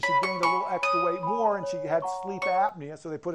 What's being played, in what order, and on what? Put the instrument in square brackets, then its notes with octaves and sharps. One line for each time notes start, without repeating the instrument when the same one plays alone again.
[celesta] C#5 [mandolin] B5
[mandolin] C#6
[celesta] G#5 B5 [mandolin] C#6
[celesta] C#5 [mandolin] D#6
[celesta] G#5 B5
C#5
F#5 A#5 C#6
[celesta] C#5 [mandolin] C#6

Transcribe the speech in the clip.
She gained a little extra weight more and she had sleep apnea, so they put